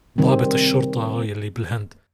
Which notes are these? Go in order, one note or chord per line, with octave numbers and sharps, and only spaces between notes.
C3 D#3 G3 C4